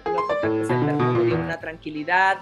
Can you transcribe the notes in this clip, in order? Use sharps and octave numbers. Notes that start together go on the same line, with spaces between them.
G#4
C6
D5
A2
B2
D3
B2
A#2
E2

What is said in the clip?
tenido contacto se enfermó, me dio una tranquilidad.